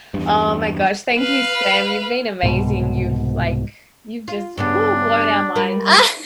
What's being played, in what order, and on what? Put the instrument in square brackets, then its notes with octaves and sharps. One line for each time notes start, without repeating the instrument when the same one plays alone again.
[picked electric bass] E2 G2
[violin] B4 F5
[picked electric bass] C2 G#2 B2
[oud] F4
[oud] G2 C#3 B3 [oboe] D4
[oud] G3 A#4 B4